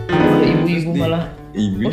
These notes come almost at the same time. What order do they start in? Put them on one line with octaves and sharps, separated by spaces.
F3 D#3 D3 B3 G#3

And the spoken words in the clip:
ada ibu-ibu di- malah Ibu.